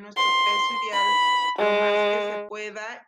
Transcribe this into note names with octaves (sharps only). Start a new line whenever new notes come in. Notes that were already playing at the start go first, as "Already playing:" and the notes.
C6
B5
G#3